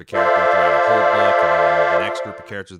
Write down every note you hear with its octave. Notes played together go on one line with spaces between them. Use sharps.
F4 A4 C5 D5 E5 F5